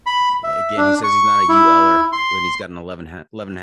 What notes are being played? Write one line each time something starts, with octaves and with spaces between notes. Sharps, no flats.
B5
E5
D4
C#6
E4
C6